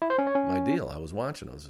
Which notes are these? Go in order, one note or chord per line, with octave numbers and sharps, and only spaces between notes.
E4
C5
C#4
C#5
C#4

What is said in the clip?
my deal. I was watching those.